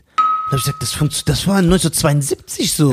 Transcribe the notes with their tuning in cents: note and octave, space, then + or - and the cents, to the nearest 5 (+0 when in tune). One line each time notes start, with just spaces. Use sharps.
D#6 +40